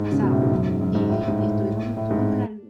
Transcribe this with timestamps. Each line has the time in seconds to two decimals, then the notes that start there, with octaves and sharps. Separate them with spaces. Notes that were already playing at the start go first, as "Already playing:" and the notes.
Already playing: G#2
0.12 C#3
0.22 B2
0.32 A2
0.42 G#2
0.51 F#2
0.66 G#2
0.81 F#2
0.95 G#2
1.09 A2
1.28 G#2
1.39 A2
1.97 A2
2.10 G#2